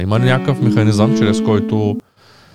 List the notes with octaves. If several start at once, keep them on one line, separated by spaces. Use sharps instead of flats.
F#3 C#4
G#3 D#4
A3 E4
C#4
B3
C#4
B3